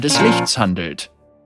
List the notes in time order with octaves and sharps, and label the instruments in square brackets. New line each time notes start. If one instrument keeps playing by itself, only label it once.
[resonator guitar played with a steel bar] C#4
A#2
F3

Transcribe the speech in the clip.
des Lichts handelt.